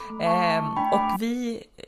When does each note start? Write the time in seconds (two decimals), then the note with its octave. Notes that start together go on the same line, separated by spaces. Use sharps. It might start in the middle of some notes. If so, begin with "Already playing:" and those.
Already playing: A4 B5 D6
0.10 A3
0.26 A3 A5 C#6
0.43 A3
0.60 E4
0.76 D4 G5 B5
0.93 A3 B5 D6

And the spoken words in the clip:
Eh, och vi,